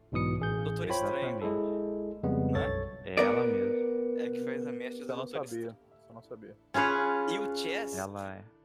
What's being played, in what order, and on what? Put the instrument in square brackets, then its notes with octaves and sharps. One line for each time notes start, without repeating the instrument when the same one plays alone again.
[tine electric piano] B1 G#2 B2 E3 D#6 C#7
A1 G#4 G6
F4 C5 C#5 G5 B5
G#3 E4 G#4 A4
F2 C#3 G3 G#3 B3
B1 F#2 A4 C#5 A6
[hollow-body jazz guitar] B3 A#4 D5
[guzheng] C#4 F4 G#4 B4 C#5